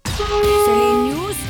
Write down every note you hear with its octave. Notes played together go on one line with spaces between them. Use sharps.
G#4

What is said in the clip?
C'est les news